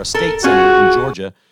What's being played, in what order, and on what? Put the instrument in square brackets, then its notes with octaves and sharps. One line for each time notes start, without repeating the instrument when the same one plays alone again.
[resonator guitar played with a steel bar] A4 A#4
[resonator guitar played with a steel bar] C#4 F4 G#4 [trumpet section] F#4